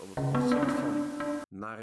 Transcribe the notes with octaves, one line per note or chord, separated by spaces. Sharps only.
C#3
B3
D4
C#4
D4
D4